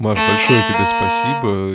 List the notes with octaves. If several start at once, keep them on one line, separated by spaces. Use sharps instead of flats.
A3
A3
A#3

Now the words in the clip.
Маш, большое тебе спасибо.